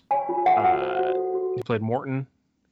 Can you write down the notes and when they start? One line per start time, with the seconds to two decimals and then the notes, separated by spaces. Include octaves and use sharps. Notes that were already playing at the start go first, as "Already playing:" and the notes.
0.11 C#5 G#5
0.29 F4
0.46 A4 F#5
0.64 F#4
0.81 C5
0.99 F#4
1.17 A4
1.34 F#4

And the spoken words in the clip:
uh, he played Morton,